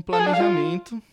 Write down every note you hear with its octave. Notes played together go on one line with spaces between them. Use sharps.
A4
G#4
D4
F5
F4